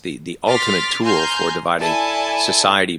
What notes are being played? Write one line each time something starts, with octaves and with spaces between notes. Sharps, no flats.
C6 D6 F6 A6 B6
G#5 A#5 C6 F6 G6
E4 A4 D5 G#5 A5